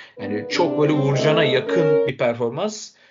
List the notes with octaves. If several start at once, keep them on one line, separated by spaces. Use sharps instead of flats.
A#3 B3 D4 B4
E2 C3 D4
G2 C4 C5
D2 E3 A3 A4 D#5
C#4 A#4